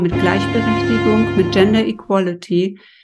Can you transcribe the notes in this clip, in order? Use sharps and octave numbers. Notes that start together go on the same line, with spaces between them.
D2 G#2 C#4 F4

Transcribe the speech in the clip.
mit Gleichberechtigung, mit Gender Equality,